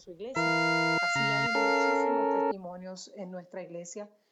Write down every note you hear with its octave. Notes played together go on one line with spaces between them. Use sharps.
E3 E4 A#4 F5
C#3 A#5
C#4 A4 A#4